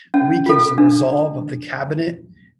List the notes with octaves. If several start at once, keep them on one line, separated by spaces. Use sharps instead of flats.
C#4
F4 A4
D4